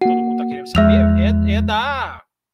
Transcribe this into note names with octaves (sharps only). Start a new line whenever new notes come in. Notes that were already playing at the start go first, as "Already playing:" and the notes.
A#3 F#4 F#5
E2 F3 G#3 E5 E6 F7